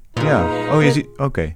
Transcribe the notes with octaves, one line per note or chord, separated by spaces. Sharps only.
A#2 D#4 F4 G#4 B4 F5 A#5